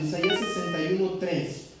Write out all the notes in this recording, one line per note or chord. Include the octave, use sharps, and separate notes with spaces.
D5
F#5
A#4
D#5